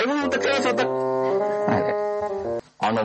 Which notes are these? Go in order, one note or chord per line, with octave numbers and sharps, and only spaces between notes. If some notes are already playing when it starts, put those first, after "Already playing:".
F2
G2
G#2
A#2
C3
G3
G#3
G#3
G3
A#2